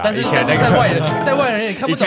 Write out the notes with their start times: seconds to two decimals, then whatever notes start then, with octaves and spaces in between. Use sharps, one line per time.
0.23 G3 B3 C4 D4 E4
0.54 B1 G#2 D3 D#5 F5 F#5
0.85 C#3 F3
1.07 E3 G#3 E4 F4 A4 A5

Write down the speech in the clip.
但是以前那个在外人， 在外人也看不懂。